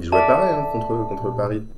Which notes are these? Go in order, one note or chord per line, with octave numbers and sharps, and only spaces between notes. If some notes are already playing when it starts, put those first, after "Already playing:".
A4 D5 E5 A5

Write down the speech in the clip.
il jouait pareil hein, contre, contre Paris.